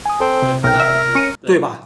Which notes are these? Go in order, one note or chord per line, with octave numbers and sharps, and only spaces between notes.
G#5 D#6
C4 A4 C5
C3
B1 A#4 G5
E5
C#4 C#7 D#7